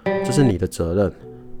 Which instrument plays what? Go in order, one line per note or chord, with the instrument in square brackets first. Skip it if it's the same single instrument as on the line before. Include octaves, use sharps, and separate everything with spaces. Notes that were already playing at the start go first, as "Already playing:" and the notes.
[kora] G3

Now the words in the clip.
这是你的责任，